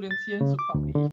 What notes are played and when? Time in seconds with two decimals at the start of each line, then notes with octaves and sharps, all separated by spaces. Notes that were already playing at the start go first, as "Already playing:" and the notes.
0.11 A6
0.41 C#3
0.59 D6
0.74 D2
0.95 D3